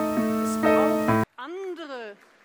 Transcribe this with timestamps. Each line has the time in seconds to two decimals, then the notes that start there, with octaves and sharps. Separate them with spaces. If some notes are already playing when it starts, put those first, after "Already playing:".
Already playing: A3 D#4 A4 D#5
0.17 A3
0.63 D#4 A4 D#5
1.08 A2